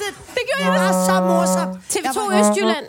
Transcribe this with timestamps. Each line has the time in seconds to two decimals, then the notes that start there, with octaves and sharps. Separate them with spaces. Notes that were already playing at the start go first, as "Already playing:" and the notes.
0.54 F#3
2.30 G#3
2.59 A3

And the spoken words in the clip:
loved it. Det gjorde jeg Det var så morsomt. Jeg TV2 var Østjylland.